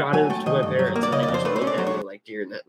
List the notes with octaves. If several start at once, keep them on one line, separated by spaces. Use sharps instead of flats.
F#3 G#5
A3 G5
D#3 D#5
G2
F#3
A#3
D5
C#3 D#5
D5
F2
C5
A3 B4
C5
C#4
D5
F#3 C5
C#5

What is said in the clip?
brought it to my parents, and they just looked at me like deer in that.